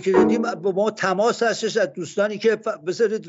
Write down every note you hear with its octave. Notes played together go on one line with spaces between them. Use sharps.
A3 D#4 F#4 G#4 A#4 B4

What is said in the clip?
که دادیم با ما تماس هستش از دوستانی که بذارید